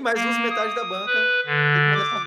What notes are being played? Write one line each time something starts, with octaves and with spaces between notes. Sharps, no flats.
A#3
D#6
B4
D3
D6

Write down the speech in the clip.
mas use metade da banca. Recomendação do